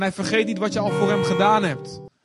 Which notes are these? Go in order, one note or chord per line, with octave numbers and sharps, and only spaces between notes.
C#4 D#4 C5
B2 F#3 C#4
G2 D3 F#4 A#4
G4 B4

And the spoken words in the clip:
hij vergeet niet wat je al voor hem gedaan hebt.